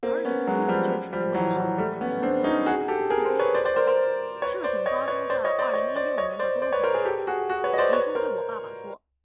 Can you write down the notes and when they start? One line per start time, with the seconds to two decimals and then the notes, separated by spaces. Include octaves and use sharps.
0.03 A#3 C4
0.25 B3 C#4
0.47 F#3 G#3
0.68 F3 G3
1.13 F3 G3
1.34 E3 F#3
1.57 E3 F#3
1.78 G3 A3
2.01 B3 C#4
2.22 C4 D4
2.44 C#4 D#4
2.66 F#4 G#4
2.88 G4 A4
3.10 G#4 A#4
3.25 A#4 C5
3.39 B4 C#5
3.54 C5 D5
3.65 C5 D5
3.76 A#4 C5
3.87 A#4 C5
4.42 B4 C#5
4.64 C5 D5
4.86 C#5 D#5
5.08 B4 C#5
5.30 C5 D5
5.45 C#5 D#5
5.59 C5 D5
5.74 C#5 D#5
5.96 C5 D5
6.18 C#5 D#5
6.39 C5 D5
6.62 C5 D5
6.72 B4 C#5
6.84 A#4 C5
6.94 G#4 A#4
7.05 G4 A4
7.27 F#4 G#4
7.49 F#4 G#4
7.64 B4 C#5
7.74 D#5
7.78 C5 D5
7.93 B4 C#5
8.15 A#4 C5